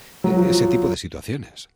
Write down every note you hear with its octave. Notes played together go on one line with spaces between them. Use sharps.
F#3
F3